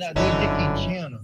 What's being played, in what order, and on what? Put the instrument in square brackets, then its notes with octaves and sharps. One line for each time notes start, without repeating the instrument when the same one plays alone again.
[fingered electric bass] G1 F#2 [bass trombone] D3 [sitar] E3 C#4 D#4